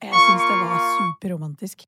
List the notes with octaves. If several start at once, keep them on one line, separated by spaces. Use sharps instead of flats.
A#3 F4 C#6
C#6
C#6